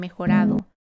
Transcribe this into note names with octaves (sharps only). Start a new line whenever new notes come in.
D#3 G#3 B3